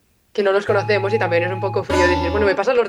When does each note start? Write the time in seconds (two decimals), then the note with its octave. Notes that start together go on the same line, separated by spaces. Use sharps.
0.68 A2 G#5
1.90 E2 C#4 D4 B5